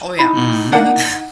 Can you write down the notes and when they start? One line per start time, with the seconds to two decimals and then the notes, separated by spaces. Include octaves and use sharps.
0.19 D#4 E4 B5
0.73 A#3 D4 F#5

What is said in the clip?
Oh ja.